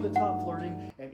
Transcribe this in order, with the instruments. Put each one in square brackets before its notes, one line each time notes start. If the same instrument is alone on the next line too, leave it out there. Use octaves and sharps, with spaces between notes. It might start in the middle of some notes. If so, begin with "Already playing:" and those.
Already playing: [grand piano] G2 F#3 A3 D#4
[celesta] F#5